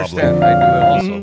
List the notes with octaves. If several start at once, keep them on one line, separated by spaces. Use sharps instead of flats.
F2 D3 F3 D5
F5
F5
F5